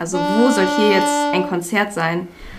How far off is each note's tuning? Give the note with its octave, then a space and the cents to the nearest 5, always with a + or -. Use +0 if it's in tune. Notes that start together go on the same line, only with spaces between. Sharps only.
D4 -10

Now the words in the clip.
Also wo soll hier jetzt ein Konzert sein?